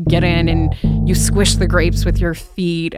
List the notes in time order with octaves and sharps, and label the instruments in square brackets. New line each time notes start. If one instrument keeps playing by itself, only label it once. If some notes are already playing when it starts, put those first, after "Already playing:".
[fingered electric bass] D#1 A#2 D#3
E1
G1 D#3 A3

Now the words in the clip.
get in and you squish the grapes with your feet.